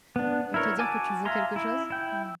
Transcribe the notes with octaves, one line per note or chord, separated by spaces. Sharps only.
B3 D4
E4 A#4 C#5
F#4 G#5 A5 D6
E5 F5 G#5 A#5 C6
E4
E4 G5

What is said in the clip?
pour te dire que tu vaux quelque chose? Mmh.